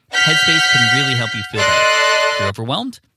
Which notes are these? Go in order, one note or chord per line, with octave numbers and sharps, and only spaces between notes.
F#5 F6 G6 B6
A4 D5 D#5 C6 F#6